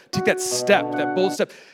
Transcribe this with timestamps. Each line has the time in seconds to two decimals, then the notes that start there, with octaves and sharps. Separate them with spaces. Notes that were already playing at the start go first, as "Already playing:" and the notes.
0.13 F#4
0.51 B2
0.77 D3
0.93 F#5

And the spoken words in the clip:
take that step, that bold step?